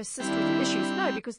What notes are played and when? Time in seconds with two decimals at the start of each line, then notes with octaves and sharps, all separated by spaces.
0.20 D#3 G3 C4 D4 E4 G5